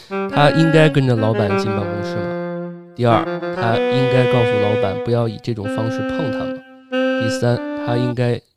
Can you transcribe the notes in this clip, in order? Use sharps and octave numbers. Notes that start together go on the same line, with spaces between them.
G3
C#4
C4
G#3
G3
G3
F3
E3
F3
F3
F#3
B3
C4
C4
D4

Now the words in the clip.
他应该跟着老板进办公室吗？第二，他应该告诉老板不要以这种方式碰他吗？第三，他应该